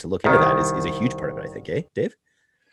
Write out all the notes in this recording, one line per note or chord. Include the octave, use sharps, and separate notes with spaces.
C2 D#3